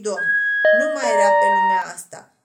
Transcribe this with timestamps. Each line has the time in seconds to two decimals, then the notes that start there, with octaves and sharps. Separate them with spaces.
0.19 G#6
0.65 D#5
1.03 D5 A#5